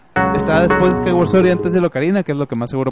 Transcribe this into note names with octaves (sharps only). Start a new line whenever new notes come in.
C#2 F#3 F#4
G#3
C#2
F#3 G#3 F#4
B2
G#3
G#2
G#3
G#3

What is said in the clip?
Está después de Skyward Sword y antes de Ocarina, que es lo que más seguro